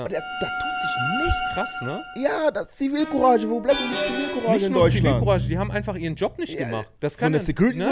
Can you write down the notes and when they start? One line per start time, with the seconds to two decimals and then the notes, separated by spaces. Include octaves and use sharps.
0.16 F#5 F6
2.99 D#4
3.70 C#4 G4 B4
3.91 G3 F#4
4.22 E4
4.81 B1 G2 B2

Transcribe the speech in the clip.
Aber der, der tut sich nichts. Krass, ne? Ja, das Zivilcourage. Wo bleibt denn die Zivilcourage Nicht in nur Deutschland? Zivilcourage, die haben einfach ihren Job nicht Ja, gemacht. Das Von kann der ja- Security ne?